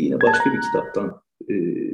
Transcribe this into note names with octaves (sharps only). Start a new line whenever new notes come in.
G#6
A5
F#6
A#5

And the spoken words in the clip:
Yine başka bir kitaptan